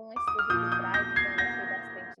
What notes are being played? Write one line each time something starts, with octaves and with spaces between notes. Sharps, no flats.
D6
D#6
F6
A#2 F3 D#6 G6
D#6 G6
G6 A#6
G#6 C7
G6 A#6